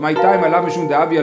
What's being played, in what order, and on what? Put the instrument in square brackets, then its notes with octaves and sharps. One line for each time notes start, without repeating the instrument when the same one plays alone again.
[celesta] F#4 B4 F5 [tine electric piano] A#4 A5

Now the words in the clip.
מה איתה אם עליו משום דאביה